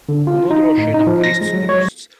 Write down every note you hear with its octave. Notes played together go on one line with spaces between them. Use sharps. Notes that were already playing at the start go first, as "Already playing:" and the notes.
D3
F4
D#4
A2
D#4
F3
A#6
G#3
F#3
C#5